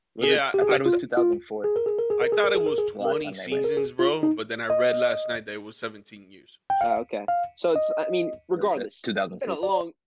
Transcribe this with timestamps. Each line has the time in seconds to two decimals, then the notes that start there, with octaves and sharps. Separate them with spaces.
0.23 G#4
0.54 G4
0.62 G#4
0.69 G4
0.86 F4
1.17 F4
1.64 G#4
1.76 A#4
1.86 G#4
1.99 A#4
2.10 G#4
2.21 A#4
2.32 G#4
2.44 A#4
2.55 G#4
2.66 A#4
2.78 G#4
3.05 A#4
3.52 G#4
3.64 A#4
3.77 G#4
3.99 F4
4.23 D#4
4.70 D#5
6.70 G5
6.81 F5
7.28 F5
7.76 D#5
9.63 D5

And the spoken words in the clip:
Yeah, it? I thought I it was th- 2004. I thought it was 20 time went. seasons, bro, but then I read last night that it was 17 years. So, Oh, okay. So it's I mean, uh, regardless, two thousand it's been a long.